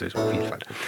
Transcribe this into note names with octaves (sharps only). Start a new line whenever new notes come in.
B1 A2 A3 D4